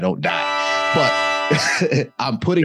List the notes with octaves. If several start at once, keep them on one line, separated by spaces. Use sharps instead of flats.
D4 G4 E5 B5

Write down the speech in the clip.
don't die. But I'm putting